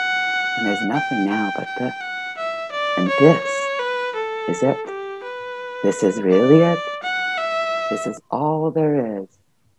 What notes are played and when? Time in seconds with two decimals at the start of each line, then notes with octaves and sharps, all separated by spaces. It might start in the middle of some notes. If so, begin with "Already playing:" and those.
Already playing: F#5
0.94 G5
1.30 G5
1.66 G5
2.00 F#5
2.37 E5
2.72 D5
3.08 C#5
3.44 C#5
3.79 B4
4.15 A4
4.87 G4
5.23 B4
6.30 D5
7.03 F#5
7.38 E5